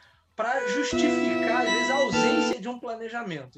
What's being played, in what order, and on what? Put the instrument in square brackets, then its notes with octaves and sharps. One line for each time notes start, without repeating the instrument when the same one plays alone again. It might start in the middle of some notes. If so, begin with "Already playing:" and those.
[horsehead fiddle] B4
[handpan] B3 F4 [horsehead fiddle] E4 E5
[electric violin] B5 B6
[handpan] A#3 D#4 B4 [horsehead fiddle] A4 G5 [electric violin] A5 F6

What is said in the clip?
para justificar, às vezes, a ausência de um planejamento.